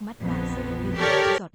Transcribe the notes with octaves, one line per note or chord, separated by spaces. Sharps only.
A#1 F2 B3
G4 A4 A#4 C#5 D5